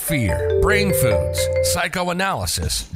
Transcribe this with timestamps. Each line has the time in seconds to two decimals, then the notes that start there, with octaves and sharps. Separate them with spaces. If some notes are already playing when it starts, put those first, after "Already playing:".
0.08 D5
0.29 F2 D5
0.39 A4
0.50 G4
0.70 D3 B4
0.90 C5
1.03 C5
1.11 F2 D5
1.38 C5
1.51 F2 C5